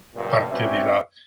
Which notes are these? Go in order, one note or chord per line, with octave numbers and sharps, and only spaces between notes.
F#1 G2 A#2
C4 C#4 F#4 B4 D5 E5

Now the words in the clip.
parte de, la,